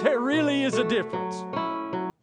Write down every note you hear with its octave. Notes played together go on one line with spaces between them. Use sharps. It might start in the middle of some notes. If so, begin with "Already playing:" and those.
Already playing: A3 F#4
B2
A3 F#4
F#3
C#4 E4
F#3